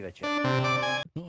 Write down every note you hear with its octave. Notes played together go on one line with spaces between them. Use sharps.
D4
C3
D5
G#5